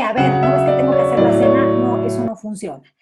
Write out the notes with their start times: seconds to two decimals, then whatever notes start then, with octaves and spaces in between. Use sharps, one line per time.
0.17 C#3 F#3 F#5
0.43 E5
0.67 D5
0.92 C#5
1.17 A2 F#3 D5
1.43 C#5